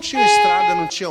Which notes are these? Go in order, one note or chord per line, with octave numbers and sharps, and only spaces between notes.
G#4